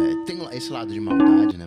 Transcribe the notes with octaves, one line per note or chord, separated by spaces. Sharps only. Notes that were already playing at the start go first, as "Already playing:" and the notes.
Already playing: E4
C#4
D#4